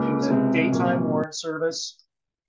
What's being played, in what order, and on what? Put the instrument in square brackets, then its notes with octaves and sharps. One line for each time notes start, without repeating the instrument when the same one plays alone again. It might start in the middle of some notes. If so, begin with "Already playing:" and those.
Already playing: [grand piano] C#2 [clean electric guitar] A#3
[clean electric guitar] C#4
[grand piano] C3 [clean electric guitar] G#3 C4
[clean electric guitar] G#3
[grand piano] A#2 [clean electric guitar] F#3 A#3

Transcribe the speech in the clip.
It was a daytime warrant service,